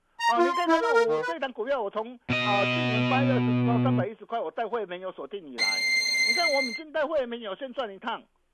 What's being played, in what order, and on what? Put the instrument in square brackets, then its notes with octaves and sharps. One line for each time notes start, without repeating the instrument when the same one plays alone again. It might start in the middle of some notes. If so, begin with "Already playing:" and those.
[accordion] A#5
F4
C6
E4
A#4
A#4
D#3
B4
[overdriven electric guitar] B2 D#5
[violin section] C7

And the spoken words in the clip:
啊，你可以看到我这档股票，我从啊去年八月二十四号三百一十块，我带会没有锁定以来，你看我们已经带会没有先赚一趟。